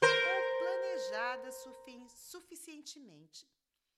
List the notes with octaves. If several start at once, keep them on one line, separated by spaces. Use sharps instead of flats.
A#4 C5